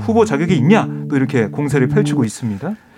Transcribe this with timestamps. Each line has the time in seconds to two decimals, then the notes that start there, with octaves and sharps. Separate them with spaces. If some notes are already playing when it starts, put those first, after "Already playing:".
0.19 A3
0.49 D3
1.71 D3
1.92 D3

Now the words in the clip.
후보 자격이 있냐? 또 이렇게 공세를 펼치고 있습니다.